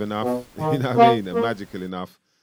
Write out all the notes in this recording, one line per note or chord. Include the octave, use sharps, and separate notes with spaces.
B2
D#3
A#3
A#3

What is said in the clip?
enough, you know what I mean, and magical enough